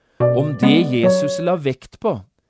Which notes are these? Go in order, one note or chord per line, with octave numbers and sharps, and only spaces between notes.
B2 D5
G#3 B3
F#3 C#5